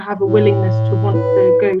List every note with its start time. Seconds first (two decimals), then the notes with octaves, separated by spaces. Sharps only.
0.18 A2
1.14 B4